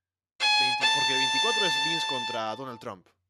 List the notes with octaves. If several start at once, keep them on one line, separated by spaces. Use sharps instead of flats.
G#5
A5